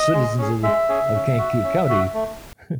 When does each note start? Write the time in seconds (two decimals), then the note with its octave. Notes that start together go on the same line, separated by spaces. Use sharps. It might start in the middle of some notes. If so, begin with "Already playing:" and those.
Already playing: D#5
0.14 G#3
0.38 C#4 G#4
0.63 G#3 E5
0.89 C#4 G#4
1.14 C#4
1.38 F#4
1.63 C#4
1.89 F#4
2.14 A3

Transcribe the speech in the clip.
citizens of the of Kankakee County.